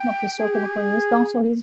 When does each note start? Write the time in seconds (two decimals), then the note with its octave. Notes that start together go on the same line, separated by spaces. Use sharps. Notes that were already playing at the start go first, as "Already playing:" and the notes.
Already playing: G5
0.38 G#4
0.53 G4
0.65 G#4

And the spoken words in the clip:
com uma pessoa que eu não conheço, dar um sorriso